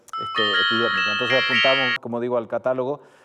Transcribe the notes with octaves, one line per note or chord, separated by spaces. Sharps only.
E6
C#6 D#6 A6 A#6 G7
F6 G#6 A#6 F#7 G7
G#6 A#6 E7
G#6 A#6 C7 D7 F#7 G7
A#6 B6 C#7 D7 F7 G7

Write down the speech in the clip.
este, epidérmica. Entonces apuntamos, como digo, al catálogo